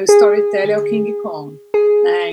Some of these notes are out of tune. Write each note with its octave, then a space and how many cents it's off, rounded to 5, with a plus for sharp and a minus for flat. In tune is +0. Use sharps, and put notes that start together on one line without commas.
G#4 -20
G#4 +5